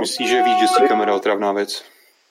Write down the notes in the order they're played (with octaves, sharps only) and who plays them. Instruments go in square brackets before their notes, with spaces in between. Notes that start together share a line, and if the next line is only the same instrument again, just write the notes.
[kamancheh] F#4